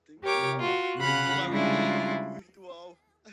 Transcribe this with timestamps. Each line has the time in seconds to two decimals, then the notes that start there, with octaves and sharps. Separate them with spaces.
0.24 G4 A#4 C#5 D6
0.60 F4 F#4
0.99 C#3 F5 F#5 B5 F#6
1.49 C#3 G3 G#3 D4 E4 F4